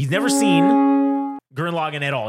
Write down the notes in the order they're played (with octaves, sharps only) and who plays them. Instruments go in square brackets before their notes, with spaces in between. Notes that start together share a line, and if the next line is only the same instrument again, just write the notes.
[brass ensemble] C#4 G#4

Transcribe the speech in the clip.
He's never seen Gurren Lagann at all.